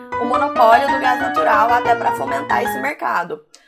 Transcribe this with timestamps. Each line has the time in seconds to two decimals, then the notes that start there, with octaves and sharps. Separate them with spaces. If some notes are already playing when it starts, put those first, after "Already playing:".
Already playing: B3
0.12 B4 B5
0.23 D4
0.34 D5 D6
0.55 B3 D#5 D#6
0.72 G#5 G#6
0.88 D4 A#5 A#6
1.04 G#5 G#6
1.20 D4 F#5 F#6
1.36 D#5 D#6
1.52 D4 D5 D6
1.69 B4 B5
1.84 A#2 A#4 A#5
2.06 A#4 A#5
2.17 A#2
2.27 B4 B5
2.49 G#3 A#5 A#6
2.65 G#5 G#6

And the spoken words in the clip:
o monopólio do gás natural até para fomentar esse mercado.